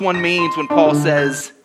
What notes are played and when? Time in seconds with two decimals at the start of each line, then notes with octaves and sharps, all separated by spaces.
0.14 A#6
0.38 C6
0.70 D4
0.86 D3
1.17 G6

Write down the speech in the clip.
1 means when Paul says